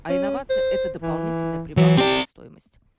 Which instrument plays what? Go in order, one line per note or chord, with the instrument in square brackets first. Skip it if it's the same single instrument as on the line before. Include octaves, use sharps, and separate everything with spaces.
[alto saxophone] C#4
C5
E3
[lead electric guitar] E3 [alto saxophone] F#3
[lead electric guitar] C4 D5 [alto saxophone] G4